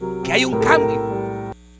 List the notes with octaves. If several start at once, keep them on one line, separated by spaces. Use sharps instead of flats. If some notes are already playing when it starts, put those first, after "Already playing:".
Already playing: C3 F#3 A#4
C3
A2 A#4
A4
A#4
A2
G3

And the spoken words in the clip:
que hay un cambio.